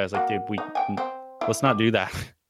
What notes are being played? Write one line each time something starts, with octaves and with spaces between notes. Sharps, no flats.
A#3 F#4
D#4
G5 G#5
C4
E4
G4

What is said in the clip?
I was like, dude, we let's not do that.